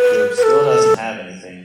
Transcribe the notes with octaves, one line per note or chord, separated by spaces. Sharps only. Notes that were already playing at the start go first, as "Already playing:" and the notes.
Already playing: B4
B4
A4